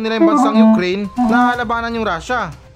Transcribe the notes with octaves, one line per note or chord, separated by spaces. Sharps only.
E4
D4
B3
C#4
A3
B3
A3
B3